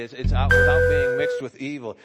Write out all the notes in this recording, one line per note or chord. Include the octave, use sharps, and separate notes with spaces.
F1
B4 G6